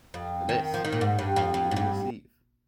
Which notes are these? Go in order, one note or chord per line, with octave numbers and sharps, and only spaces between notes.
F2
D#3
F3
D#3
A#2
G#2
G2
F2
F2
G#2
G2